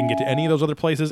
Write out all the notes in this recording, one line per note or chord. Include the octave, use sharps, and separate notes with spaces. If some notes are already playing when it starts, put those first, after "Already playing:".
Already playing: C#4 E5 G#5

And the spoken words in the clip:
can get to any of those other places.